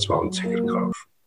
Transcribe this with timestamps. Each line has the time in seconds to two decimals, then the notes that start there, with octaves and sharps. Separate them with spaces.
0.24 F#3
0.44 A#3
0.64 F#3